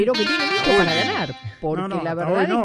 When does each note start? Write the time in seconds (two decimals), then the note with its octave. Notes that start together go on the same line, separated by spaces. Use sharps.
0.14 D#4
0.26 F4
0.40 G4
0.51 G4
0.64 F4
0.88 C4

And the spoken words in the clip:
pero que tiene mucho para último. ganar, porque No, no, la verdad no.